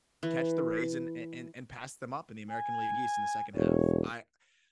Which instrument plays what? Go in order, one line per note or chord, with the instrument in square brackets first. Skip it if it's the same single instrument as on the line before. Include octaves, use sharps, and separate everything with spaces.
[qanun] E3
[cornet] G#5
[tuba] E1 [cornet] C#5